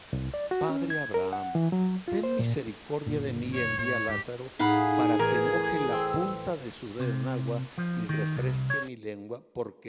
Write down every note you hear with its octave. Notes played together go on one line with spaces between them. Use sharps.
C2
D5
F#4
C#4
G#6
A#4
F#5
E3
F#3
F4
C5
A#2
F#1 A#2 D3
C#5
A2 C#5
G#2 G4
A2 D#4 G#4 F5 F#5 B5
A1 A#4 G#6
C5 G5 E6
C3
F3
D#3
C2
C#5